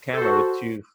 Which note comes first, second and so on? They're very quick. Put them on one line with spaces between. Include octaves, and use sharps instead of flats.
A4 C5 F#4